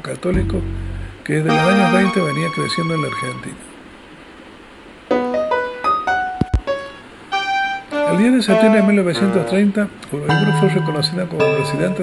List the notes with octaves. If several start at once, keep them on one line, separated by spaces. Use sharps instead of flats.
F#1 E4
A#3 G5 D#6
C#6
B3
D#5
B4
D#6
F#5
C#5
G5
D4
A3
A#2
D#3 F#5 B5 G6 F#7
D3 A4 D#5 B5 E7